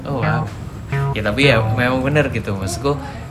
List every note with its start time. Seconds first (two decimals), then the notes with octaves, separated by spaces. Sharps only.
0.23 D#3
0.92 C#3
1.43 C#3
1.51 B2
1.60 A2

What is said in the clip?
Oh wow. Ya tapi ya memang bener gitu maksudku